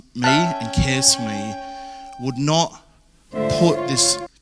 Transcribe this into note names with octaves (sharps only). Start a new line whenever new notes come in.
C#4 E5 G5 A5 F6 F#6
G#2 D3 A3 F4 C5 E5
F4 C#5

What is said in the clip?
me and cares for me would not put this